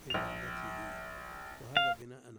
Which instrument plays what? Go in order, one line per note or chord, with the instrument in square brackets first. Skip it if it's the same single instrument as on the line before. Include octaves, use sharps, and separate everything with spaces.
[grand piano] A#1 F7
[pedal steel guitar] F5